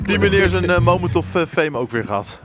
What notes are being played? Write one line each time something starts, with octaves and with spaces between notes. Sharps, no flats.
G2
F#2
E2
F#2
A#2
F#2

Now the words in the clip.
die meneer zijn eh, moment of eh, fame ook weer gehad.